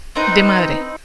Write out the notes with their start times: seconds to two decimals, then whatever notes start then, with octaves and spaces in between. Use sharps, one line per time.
0.16 C4 D#4 B4